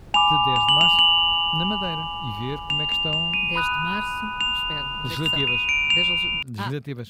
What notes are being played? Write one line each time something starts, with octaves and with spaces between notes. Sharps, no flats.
G#5 B5 D6 F7
F7
F#7
F7
F#7
F7
F7
F7
D#7
B5 D#6 F#6
F7
F7
F7
D#7
D7
F7